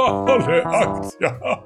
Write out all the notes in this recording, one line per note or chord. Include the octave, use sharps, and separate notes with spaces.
G2
E4
B3
E3
G2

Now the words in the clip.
ale akcja!